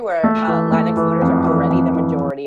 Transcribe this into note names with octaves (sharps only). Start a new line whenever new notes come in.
A3
E3
A3
E3
F2
E3
F2
E3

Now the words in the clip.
where uh, Latinx voters are already the majority